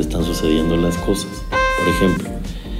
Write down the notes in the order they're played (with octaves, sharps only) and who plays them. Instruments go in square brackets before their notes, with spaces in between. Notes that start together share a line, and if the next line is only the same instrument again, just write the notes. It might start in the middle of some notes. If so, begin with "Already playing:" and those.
[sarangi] C5
C5